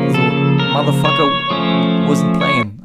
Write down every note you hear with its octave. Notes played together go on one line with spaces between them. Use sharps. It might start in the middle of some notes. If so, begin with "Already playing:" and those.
Already playing: C#3 F3 A#3
A4
A#4
C#5
F3 A3 C#4
C#5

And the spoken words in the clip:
So, Motherfucker wasn't playing.